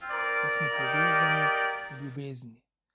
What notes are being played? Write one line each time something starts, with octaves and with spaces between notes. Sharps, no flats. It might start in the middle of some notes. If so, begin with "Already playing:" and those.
Already playing: C4 F4
A#4 D5
A#3 D#4 G4